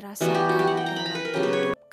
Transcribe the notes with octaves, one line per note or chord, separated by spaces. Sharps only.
E3 G3 B3 F#4
G4
F#4
G4
F#5
G5
A#5
B5
A#5
B4
A#4
C#3 F#3 B3 G4
B4
C#5